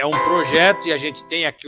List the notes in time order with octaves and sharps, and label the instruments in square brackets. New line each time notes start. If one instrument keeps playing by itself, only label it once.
[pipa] C3 E3 E4 C6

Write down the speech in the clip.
é, um projeto e a gente tem aqui